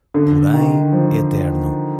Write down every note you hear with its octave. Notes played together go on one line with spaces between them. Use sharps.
D3
D#3
F3